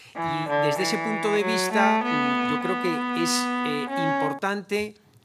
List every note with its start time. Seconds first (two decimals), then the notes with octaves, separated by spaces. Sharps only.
0.16 E3
0.48 D3
0.79 E3
1.41 F#3
1.72 A3
2.03 B3
2.65 B3
3.89 C#4